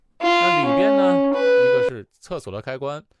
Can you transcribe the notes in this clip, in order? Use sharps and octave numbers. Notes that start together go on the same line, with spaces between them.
F4
C#4
B4